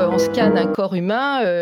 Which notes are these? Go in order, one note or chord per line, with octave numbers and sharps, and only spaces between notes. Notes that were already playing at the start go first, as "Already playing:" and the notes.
Already playing: G#2 E3
B4
G2 D#3 A#4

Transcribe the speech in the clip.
On scanne un corps humain.